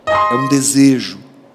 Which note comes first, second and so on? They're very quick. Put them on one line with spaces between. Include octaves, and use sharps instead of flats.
D#5 G#5 D#6 C6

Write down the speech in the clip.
É um desejo